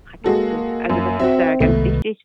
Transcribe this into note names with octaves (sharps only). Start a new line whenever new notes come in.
G#3 A#3 F#4 A4
F#2
C4 F#4 E5
C2 B2 D#3 G#3 A3